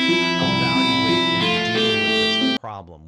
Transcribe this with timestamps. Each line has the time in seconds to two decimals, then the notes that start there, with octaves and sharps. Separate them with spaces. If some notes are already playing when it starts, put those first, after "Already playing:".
Already playing: C4 E4
0.08 F3
0.42 C2
0.75 C3
1.08 F3
1.41 A3 F4
1.75 A3 G4
2.07 A3
2.41 C4